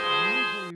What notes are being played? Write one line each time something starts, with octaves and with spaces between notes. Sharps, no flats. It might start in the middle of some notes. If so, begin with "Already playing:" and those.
Already playing: G2 F3 G#3 G#4 C5